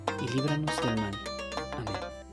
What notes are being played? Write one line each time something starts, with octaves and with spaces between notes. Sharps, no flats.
D#3 C5
B4
C5
D5
D#4 D#5
E3 D#4 D#5
E3
D#4 D#5
F#3
D#4 D#5
D#5
D5
C#5
D5
D#3
D3
D#3 D5
F#3
F3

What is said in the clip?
y líbranos del mal. Amén.